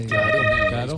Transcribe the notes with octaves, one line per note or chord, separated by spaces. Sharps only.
D#5